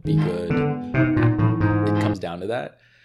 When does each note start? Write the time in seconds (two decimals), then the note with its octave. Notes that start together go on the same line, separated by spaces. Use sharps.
0.05 D#3 G#3
0.50 D3 B3
0.94 C3 D#4
1.16 A#2
1.38 A2 E3
1.60 G#2
1.83 G#3